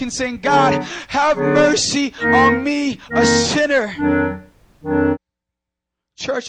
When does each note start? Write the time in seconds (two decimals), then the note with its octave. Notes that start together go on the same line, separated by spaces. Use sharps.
0.45 D3 F#3 B3 D4 G#4
1.33 D3 F#3 B3 D4 G#4
2.20 F2 D#3 A#3 D#4 A#4
3.07 F2 D#3 A#3 D#4 A#4
3.95 F2 D#3 F#3 D4
4.82 F2 D#3 F#3 D4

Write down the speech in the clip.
and saying, God, have mercy on me, a sinner. Church,